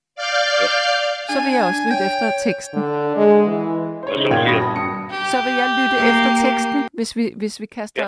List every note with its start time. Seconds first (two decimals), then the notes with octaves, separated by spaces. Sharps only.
0.15 D5 F5 F6 G6
1.29 D4 G#5
1.91 C#5 G5
2.73 D3
3.16 G#3
3.47 E3
4.03 C5 C#5
4.16 C#3 D#4
4.30 G#1 A#2 F4 F5 G5 G#6
4.46 G2 B3 F#4 B5 D#6 A#6
4.60 A5 D#6
4.74 G2 C#7
5.10 G4
5.95 A#3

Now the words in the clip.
Ja. Så vil jeg også lytte efter teksten. Hvad så siger du? Så vil jeg lytte efter teksten, hvis vi, hvis vi kaster Ja.